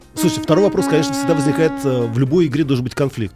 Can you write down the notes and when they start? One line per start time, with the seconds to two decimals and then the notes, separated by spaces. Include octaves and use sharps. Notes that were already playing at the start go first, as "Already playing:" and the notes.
0.17 D#4
0.48 D#4
0.78 C#4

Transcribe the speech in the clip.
Слушайте, второй вопрос, конечно, всегда возникает, э, в любой игре должен быть конфликт.